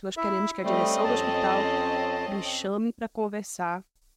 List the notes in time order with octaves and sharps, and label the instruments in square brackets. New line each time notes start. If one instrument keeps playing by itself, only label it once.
[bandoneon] E4 E5
[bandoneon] G3 A3 [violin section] C4 C#4 D#5
[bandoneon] F2 A5